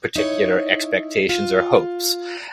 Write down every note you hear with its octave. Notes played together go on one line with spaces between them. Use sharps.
D#4 E4 C#5
F4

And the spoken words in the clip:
particular expectations or hopes?